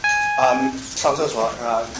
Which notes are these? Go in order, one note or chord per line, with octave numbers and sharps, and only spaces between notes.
G#5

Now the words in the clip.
啊上厕所是吧？